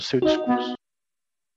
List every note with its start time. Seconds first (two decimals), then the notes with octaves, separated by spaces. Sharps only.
0.22 D#4 F#4
0.46 B3